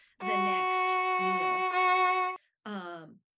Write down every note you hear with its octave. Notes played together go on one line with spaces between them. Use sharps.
F#4
F#4